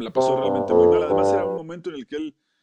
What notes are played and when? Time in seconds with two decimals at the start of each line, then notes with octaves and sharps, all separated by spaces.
0.17 C3
0.44 G2
0.70 F2
1.10 G2